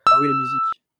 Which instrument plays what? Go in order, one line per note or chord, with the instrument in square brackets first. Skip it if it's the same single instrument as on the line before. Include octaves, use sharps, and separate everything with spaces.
[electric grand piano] E6